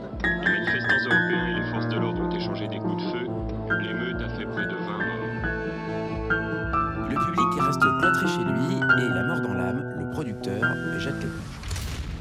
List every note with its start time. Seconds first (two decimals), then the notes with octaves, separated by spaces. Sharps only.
0.24 F3 G#6 A#6
0.46 F3 G6 A6
0.67 A#2 G#6 A#6
0.84 G#6
0.89 A#2 G6 A6
1.11 F3 F#6 G#6
1.33 F3
1.54 A#2
1.75 A#2
1.97 F3
2.20 F3
2.41 A2
2.62 A2
2.84 F3
3.05 F3
3.27 A2
3.49 A2
3.70 F3 F6 G6
3.92 F3
4.14 A#2
4.36 A#2
4.57 F3 F#6 G#6
4.78 F3
5.00 A#2 G6 A6
5.22 A#2
5.43 E3 F#6 G#6
5.65 E3
5.87 A2
6.08 A2
6.30 E3 F6 G6
6.52 E3
6.73 A2 D6 E6
6.95 A2
7.16 F3 D6 E6
7.38 F3 C#6 D#6
7.59 C3 D6 E6
7.81 C3 D#6 F6
8.03 F3 E6 F#6
8.24 F3
8.46 C3
8.68 C3
8.82 F#6
8.89 B2 F6 G6
9.11 B2
9.32 B2
9.54 B2
9.76 B2
9.97 B2
10.19 B2
10.41 B2
10.62 E3 F6 G6
10.84 E3
11.06 A2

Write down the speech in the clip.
Les manifestants européens et les forces de l'ordre ont échangé des coups de feu. L'émeute a fait près de 20 morts. Le public reste cloîtré chez lui et la mort dans l'âme, le producteur jette l'éponge.